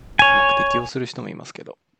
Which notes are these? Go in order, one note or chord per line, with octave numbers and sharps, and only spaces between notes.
C#5 G#5